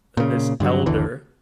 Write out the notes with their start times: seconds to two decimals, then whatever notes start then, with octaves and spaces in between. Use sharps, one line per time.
0.17 A#2 C#3
0.60 G2 D3 F3 F#3
0.86 G1 D#2 D3 E3